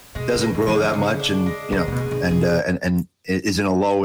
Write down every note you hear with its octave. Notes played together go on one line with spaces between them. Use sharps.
B2 G#3
C#3
B2
D3
E3 G#3
D3
C#3
D4
G#3
C#3 G#3
C#3
B2
G#4
D3
G#4
B2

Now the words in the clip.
doesn't grow that much and, you know, and, uh, and, and is in a low,